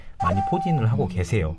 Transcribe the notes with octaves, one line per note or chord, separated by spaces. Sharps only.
G5
C#6
D#5
G5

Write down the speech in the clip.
많이 포진을 하고 음. 계세요.